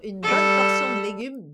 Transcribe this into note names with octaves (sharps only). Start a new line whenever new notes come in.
G3 A4